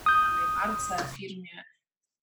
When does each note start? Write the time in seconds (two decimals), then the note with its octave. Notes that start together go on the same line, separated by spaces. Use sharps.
0.06 D#6 G6